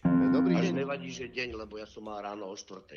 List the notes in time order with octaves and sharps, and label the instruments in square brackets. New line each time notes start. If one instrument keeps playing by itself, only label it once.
[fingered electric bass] F3 C4